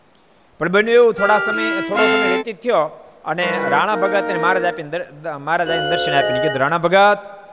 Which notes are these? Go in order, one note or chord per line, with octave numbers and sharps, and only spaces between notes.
G4 F6
E4
C4 A4 F5
D#3 E3 G3 F4 F#4 B4
A#3 D#4 A#4
D2 F5 F#6
G#4 D#5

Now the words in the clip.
પણ બન્યું એવું થોડા સમય, થોડો સમય વ્યતીત થયો અને રાણા ભગતને મહારાજ આપીને મહારાજ આવીને દર્શન આપીને કીધું, રાણા ભગત,